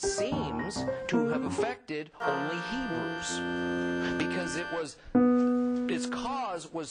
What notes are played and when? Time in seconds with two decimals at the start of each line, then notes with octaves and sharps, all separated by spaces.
0.03 G4
0.18 D#5
0.32 D#2
0.59 A#6
0.76 C2
0.87 C5
1.13 A#3
1.32 C4
1.46 F#2
1.58 G#4
2.20 F3 A3 A#3 D4 G6
2.90 E3
3.29 F2
5.15 B3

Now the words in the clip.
seems to have affected only Hebrews. Because it was its cause was